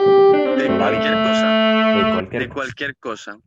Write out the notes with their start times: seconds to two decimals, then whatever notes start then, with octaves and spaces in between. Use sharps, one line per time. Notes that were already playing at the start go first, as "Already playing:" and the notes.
Already playing: G4
0.33 D4
0.45 C4
0.56 C4
0.68 A3
0.78 A3